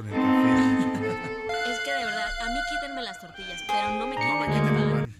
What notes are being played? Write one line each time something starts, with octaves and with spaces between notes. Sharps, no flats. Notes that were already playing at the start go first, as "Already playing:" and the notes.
B3 C4 D#4 A4
A4
F5 F#6
G5
G#4 C5
D4 A#5 C#7
D2 G#3 A#3